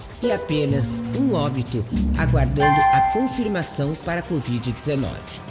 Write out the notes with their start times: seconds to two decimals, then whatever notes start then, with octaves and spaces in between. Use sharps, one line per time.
0.24 B4
0.70 A#2
1.92 C#2 G3 A#3 D4
2.22 B1 B2
2.60 G5 A5 C6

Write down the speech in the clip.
e apenas um óbito aguardando a confirmação para Covid-19.